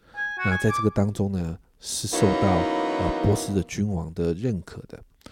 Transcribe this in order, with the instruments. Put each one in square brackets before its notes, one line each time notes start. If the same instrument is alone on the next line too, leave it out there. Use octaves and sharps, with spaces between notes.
[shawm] G#5
F#4
G#5
D6
[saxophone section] E3 F#3 A#3 B3 C#4 D#4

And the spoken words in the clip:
那在这个当中呢，是受到呃波斯的君王的认可的。